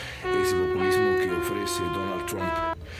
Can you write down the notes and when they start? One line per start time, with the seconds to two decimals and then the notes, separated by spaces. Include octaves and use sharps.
0.23 F#4
0.77 F#4
1.31 F4
2.38 E4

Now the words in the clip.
ese populismo que ofrece Donald Trump.